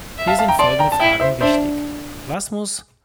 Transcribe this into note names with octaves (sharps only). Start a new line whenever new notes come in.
E5
F5 A5
F5 A5
G5 A#5
D5 A5 C6
G5 A#5
A5
E4 E5 G5
C5 E5
D4 C5 E5